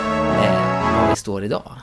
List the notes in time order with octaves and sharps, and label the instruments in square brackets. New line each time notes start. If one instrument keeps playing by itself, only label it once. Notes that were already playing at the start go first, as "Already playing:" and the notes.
Already playing: [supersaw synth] D#2 D#3 A3 C#5 E5
B2 F#3 C#4
E2 B2 A3 C#4 E4 G#4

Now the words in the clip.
eh, var vi står idag.